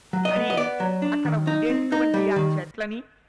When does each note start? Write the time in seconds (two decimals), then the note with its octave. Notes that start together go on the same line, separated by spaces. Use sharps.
0.13 F#3
0.25 D#5
0.36 B3
0.50 D#5
0.57 B3 D5
0.80 F#3
1.02 D4
1.25 D#3
1.47 D#4
1.70 C4
1.92 D#4
2.14 G3
2.36 D#3